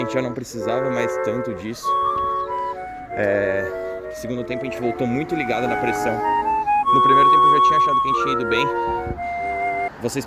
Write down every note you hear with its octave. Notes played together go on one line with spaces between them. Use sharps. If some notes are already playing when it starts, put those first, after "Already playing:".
Already playing: E4 A4 C#5
F#4 A4 C5
F#4 A4 C#5 C#6
D6
C#6
B5
F#5
D4 F#4 A#4 C#5 F5
D#5
E5
D#5
D5
E5
D#5
D5
F4 A4 C5 D#5
E5
E5
F5
F#5
F#5
D#4 G#4 C5
A#5
A5
G#5
F#4 B4 C#6
F4 A#4 C#5 D6
F6
E6
F6
B5
A#5
G5
F#5
F5
D4 G4 B4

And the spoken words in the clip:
gente já não precisava mais tanto disso. É, segundo tempo a gente voltou muito ligado na pressão. No primeiro tempo eu já tinha achado que a gente tinha ido bem, vocês